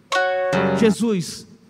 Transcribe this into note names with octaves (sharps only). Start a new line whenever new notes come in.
F#4 C#5 C#6
F#2 C#3 F#3 G3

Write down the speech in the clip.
Jesus